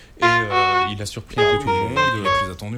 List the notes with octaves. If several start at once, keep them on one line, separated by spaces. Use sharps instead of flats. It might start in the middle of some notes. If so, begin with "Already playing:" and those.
F4
F#4
G#4
A#4
C5
C#5